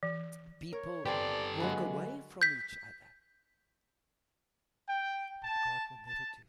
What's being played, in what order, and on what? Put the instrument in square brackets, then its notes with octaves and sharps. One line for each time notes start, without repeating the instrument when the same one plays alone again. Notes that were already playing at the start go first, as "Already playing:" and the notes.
[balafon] E3
[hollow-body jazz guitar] A#4 [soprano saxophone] C#5
[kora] C4 [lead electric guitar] G4 A4 [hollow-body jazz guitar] B4 G5 G#5 [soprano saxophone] D5
[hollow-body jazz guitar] D3 F#3 [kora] G#3 F#4 B4 [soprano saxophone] A#3
[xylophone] G6 B6
[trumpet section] G5
A5
A5